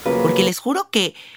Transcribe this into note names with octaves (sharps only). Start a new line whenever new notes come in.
F#2 C#3 F3 A#3 B4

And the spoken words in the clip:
porque les juro que